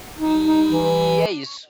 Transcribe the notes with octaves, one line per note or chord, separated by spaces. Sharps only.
D#4
D#4
E3